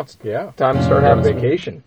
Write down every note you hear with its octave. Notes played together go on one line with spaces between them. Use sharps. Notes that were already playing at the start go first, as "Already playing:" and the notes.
F2 A2 C3 C#4 D4